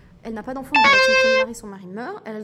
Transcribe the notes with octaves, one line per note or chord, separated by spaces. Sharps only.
A5
C#5
C5